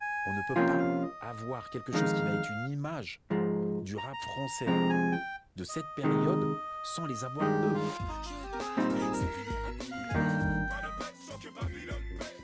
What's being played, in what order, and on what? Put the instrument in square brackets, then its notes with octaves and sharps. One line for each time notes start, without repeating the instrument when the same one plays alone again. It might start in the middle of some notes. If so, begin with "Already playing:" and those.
Already playing: [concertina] G#5
[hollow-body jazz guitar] C3 F3 A#3 C#4 F4 [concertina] G5
[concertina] F5
D#5
[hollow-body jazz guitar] F2 D#3 G#3 C4 D#4 [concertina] F5
[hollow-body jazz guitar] G#2 F3 G#3
[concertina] A#5
A#5
[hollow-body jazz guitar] F2 C3 F3 G#3 C4 [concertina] A#5
[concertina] G#5
G5
D#5
[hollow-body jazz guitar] C3 D#3 G#3 [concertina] D#5
[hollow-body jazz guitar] G2 D#3 G#3 [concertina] G4
[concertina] F4
D#4
F4
G4
A#4
G#4
[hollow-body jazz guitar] A#2 G3 C4 D#4 [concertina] C5
[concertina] A#4
G#4
A#4
A#4
F5
G#5
[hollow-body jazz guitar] G2 D#3 A#3 D#4 [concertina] G5
[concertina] D#5